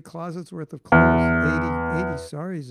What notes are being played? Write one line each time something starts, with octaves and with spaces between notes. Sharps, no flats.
E2